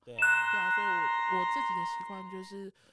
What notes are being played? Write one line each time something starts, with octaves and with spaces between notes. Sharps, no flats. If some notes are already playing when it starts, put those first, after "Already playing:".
A#5 C6 F#6 E7